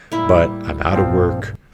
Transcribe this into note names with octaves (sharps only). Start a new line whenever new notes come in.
A2 G3 A#3 E4
A#1 G2 F3 C4